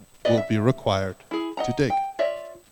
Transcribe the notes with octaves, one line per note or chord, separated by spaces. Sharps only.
B3 B4 D5 D#5
E5
E4 G#4
D#5 F#5 A#5
G5
F4 C#5 D5 E5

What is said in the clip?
will be required to dig.